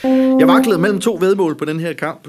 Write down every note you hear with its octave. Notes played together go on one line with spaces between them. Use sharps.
C4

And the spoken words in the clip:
Jeg vaklede mellem to vedmål på den her kamp.